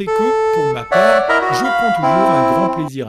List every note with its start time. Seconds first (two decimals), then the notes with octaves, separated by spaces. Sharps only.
0.07 A4
0.92 C#5 D5 E5 F#5
1.29 E4 A#4 D#5 E5 A#5
1.42 F#4
1.64 F5 B5
2.02 C4 E4